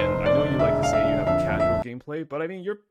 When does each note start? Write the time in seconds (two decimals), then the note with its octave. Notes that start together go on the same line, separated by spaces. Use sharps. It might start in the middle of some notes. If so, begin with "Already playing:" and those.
Already playing: F1 C5
0.14 F1
0.26 D5
0.37 D3
0.59 E1 E5
0.81 E1 F5
0.93 E5
1.04 D3
1.27 F2 E5
1.49 F2
1.60 E5